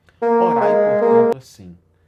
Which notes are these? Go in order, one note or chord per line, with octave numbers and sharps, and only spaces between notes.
A#3
G#3
A#3